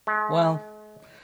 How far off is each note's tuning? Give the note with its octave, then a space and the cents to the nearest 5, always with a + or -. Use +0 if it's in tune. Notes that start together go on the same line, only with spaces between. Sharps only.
G#3 +40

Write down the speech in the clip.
Well,